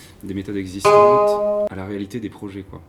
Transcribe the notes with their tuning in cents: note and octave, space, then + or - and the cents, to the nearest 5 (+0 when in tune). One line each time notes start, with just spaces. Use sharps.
G#3 -5